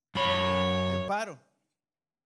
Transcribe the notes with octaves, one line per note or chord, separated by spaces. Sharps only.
F#2 C#5 B5